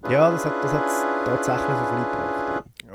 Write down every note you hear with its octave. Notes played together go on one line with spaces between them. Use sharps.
C#4 D4 E4 F4 G#4 B4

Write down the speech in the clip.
Ja, das hat das hat's tatsächlich ein bisschen gebracht. Ja.